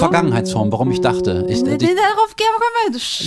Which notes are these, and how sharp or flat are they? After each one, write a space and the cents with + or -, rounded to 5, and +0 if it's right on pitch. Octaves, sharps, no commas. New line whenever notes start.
F#3 +10
F#3 -30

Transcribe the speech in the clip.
Vergangenheitsform? Warum ich dachte? Ich, die, nee, darauf gehen wir.